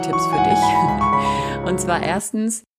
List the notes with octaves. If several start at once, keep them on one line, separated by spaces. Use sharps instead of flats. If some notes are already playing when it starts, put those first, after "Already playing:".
Already playing: E3 F#3 F#5
E3 C#6
G#5
G#2 F#5
G#5
G#2 B5
B5
C#2 B5
C#6
C#3 B5
B5
C#2
F#3